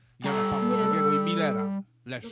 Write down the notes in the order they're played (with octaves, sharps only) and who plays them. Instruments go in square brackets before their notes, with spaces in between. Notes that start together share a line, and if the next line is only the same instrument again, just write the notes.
[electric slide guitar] G3 A#5 [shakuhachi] A4